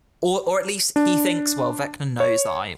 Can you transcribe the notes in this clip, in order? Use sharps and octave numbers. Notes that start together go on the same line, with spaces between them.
D4
C#5